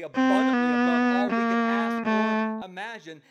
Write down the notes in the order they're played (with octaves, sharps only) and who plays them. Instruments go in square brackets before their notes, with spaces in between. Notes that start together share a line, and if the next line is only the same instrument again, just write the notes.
[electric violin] C4
B3
A#3
A3